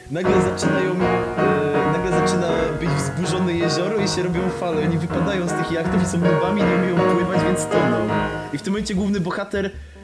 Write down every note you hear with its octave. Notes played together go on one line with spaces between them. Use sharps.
G#1 F#2 F#3 A#3 D#4
D#3 G#3 C#4
A#1 A#2 A#3 F#4 D#5
F#2 D#3 G#3 F#4 D#5
C#3 F#3 D#4 F#4 A#4
F#2 D#3 A#3 D#4 F#4
C#2 C#3 A#3 D#4 G#4
F#1 F#2 C#3
F#2 D#3 F#3
D#3 G#3 F#4 A#4 D#5
G#1 G#2 D#3 G#3
C#2 C#3 A#3
F#1 F#2 F#3 A#3
D#2 D#3 G#3 C#4
D#3 G#3 D#4 F#4
F#1 F#2 F#3
D#3 G#3 D#4 A#4 C#5
C#2 C#3 A#3 D#4
G#2 F#3 A#3 F#4 C#5
G#2 D#3 A#3 D#4
A#1 A#2 G#3 D#4 G#4
G#2 D#3 G#3